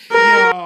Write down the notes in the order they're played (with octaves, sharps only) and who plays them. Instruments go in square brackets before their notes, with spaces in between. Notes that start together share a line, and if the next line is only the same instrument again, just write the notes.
[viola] A#4